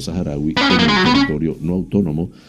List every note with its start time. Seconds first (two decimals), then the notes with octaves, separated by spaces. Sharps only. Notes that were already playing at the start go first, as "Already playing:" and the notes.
0.57 B3
0.61 C#4
0.70 B3
0.79 A#3
0.88 G#3
0.96 F#3
1.06 B3
1.15 C#4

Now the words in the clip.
saharaui en el territorio no autónomo,